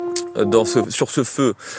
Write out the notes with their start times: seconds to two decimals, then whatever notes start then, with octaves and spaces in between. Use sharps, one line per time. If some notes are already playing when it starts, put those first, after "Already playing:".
Already playing: F4
0.39 G#2 E3 F4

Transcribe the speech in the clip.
dans ce, sur ce feu